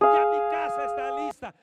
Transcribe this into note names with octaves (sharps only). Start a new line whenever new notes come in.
G#4 F5